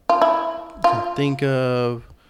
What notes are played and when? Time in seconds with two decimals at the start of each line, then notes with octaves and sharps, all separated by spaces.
0.09 F4
0.22 E4
0.84 F4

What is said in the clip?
can think of?